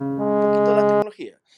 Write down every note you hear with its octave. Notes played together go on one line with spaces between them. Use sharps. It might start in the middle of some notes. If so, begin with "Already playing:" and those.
Already playing: C#3
G#3